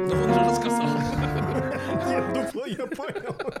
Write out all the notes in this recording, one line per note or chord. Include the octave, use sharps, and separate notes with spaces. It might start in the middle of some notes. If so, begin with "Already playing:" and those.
Already playing: F#3
D2
A#3 F4
A#3
A#3
D3
D3
D2
G2
C4
G2
G2 E4
C4 F4
G#4
C4 E4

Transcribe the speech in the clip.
Но он же рассказал. Нет, дупло я понял.